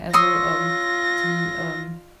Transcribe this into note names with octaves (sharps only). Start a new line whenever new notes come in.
F4 C#5 C6 D#6 E6 A#6